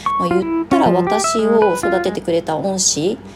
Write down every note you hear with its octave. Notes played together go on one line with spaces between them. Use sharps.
C#6
F4
E4
C#4
F3
G4
E5
G#3
B4
F4
G#3